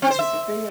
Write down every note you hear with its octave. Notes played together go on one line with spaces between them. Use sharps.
C4
C5
E5